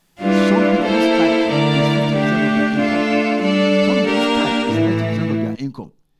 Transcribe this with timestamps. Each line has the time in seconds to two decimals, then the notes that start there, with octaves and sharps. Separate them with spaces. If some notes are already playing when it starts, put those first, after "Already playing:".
0.19 E3 G3 D4 F4
0.82 A#3 E4 A4 C5
1.46 D3 A3 E4 A#4 D5
2.11 A3 D4 G4
2.75 A3 D4 F4 A4
3.40 G3 D4 A4 D5
4.04 A#3 D4 G4 A#4
4.68 A2 E3 A3 E4